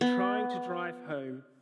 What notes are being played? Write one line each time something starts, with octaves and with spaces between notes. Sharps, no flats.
B3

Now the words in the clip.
trying to drive home